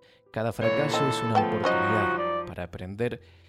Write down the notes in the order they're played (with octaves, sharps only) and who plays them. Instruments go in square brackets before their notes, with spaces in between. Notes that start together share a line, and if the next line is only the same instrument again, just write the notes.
[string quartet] A#2 D3 E3 [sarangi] C#5
[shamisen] C4 D#5 [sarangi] A4
[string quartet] C#3 A3 [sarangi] F3 [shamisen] B3 G5 A5
[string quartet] F#3 G3 D#4 [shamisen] C#4 C5 D#5 [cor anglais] F#4
[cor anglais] D5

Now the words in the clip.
Cada fracaso es una oportunidad para aprender,